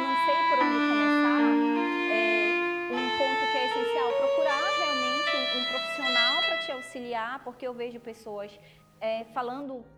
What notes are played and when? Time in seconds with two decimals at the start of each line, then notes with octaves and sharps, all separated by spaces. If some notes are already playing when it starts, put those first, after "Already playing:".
Already playing: E4
0.60 D4
1.38 A#3
1.76 F4
2.93 A4
3.71 A#4
4.10 C#5
4.48 D5
5.27 E5
6.03 E5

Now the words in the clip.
não sei por onde começar, é um ponto que é essencial, procurar realmente um, um profissional para te auxiliar, porque eu vejo pessoas é, falando